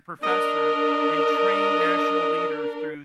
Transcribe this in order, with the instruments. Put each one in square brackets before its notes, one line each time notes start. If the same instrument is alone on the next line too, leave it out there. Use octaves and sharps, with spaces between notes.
[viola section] D4 A#4 [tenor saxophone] D#5